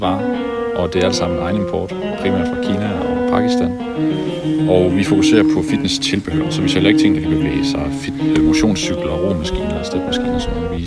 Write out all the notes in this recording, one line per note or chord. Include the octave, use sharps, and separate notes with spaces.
C#4
B3
A#3
B3
F3
F#3
G#3
A#3
B3
B3
B3
G#3
A#3
C#4
B3
B3
A#3
D#3
F#3
F3
D#3
D#3
F3
C#3
D#3
C#3
D#3
F3
D#3
C#3
D#3
D#3
C#3
D#3
F3
F3
F#3
G#3
A#3
C#4
B3
B3
A#3
A#3